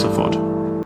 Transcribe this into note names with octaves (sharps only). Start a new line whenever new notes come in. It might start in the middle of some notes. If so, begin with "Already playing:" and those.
Already playing: G2 E3 A3
G2 E3 A3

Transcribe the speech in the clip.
so fort.